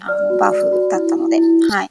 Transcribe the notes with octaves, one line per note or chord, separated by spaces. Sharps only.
D5 F6
F#4
D5
F#4
E4
E4
E4